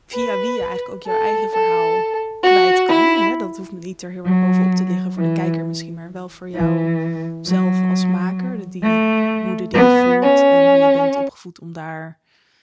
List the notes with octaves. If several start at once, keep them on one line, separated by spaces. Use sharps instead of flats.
B4
A4
A4
F#4
E4
F#3
E3
E3
F#3
A3
B3
C#4